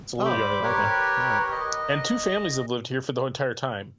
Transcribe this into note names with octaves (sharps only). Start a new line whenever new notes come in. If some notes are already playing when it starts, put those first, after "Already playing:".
G3 C5 B5 D6
G4 A#4 B4 C#5
D#5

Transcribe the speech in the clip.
It's a little Oh, younger than okay. All right. And two families have lived here for the whole entire time.